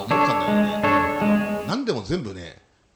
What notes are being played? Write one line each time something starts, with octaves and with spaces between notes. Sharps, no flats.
D4 A4 C#5
G#3
D4 A4 C#5
G#3